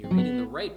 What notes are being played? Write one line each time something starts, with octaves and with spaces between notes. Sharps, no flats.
C4
F#3
B3